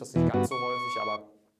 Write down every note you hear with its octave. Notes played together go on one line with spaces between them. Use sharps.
E2 B2 E3
G2 B3 F#4
C#6